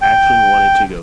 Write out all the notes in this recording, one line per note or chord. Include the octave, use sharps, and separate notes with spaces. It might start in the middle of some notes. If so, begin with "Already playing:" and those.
G5